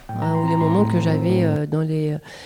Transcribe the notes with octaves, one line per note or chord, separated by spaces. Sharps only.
A2 G5
A#5
F3
C6
C4 A#5
A2 C6
A2
F3
C4
A2